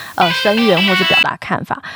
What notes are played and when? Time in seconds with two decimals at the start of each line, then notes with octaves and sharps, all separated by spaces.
0.22 B4
0.30 C5
0.58 G4
0.78 E4
0.88 F#4
1.02 E4